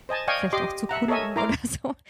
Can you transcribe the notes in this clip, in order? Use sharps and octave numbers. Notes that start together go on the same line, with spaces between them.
C5 D#5 G#5 A5
D5 D#5 F5 G5 G#5 C#6
G4 D#5 C6 D6
E5 F#5 A#5
A4 A#4 C#5 D#5 E5 G#5
E4 A#4 A#5 C6 D6